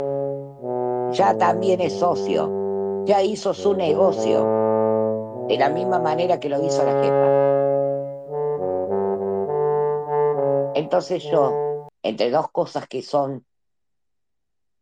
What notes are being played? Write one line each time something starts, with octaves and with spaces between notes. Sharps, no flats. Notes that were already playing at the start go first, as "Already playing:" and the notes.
Already playing: C#3
B2
A2
G2
G2
F#2
G2
A2
B2
C#3
D3
F#2
G2
G2
D3
D3
C#3
D3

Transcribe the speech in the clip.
ya también es socio, ya hizo su negocio, de la misma manera que lo hizo la jefa. Entonces yo, entre dos cosas que son